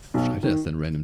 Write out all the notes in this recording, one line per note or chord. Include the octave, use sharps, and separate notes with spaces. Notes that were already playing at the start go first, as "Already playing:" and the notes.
B1 B2
D#3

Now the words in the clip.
schreibt er das denn random?